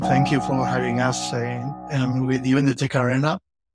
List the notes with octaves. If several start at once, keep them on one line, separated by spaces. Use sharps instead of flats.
B1 F#5